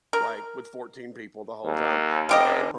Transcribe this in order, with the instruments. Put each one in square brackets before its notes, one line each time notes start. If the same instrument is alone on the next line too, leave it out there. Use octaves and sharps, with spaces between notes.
[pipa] A#4
[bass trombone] D#2
[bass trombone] F1 [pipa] F4 G4 D#5